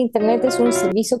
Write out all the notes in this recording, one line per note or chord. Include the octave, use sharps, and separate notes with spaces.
F#3 D#4
B2
F4
F#3 E4
F4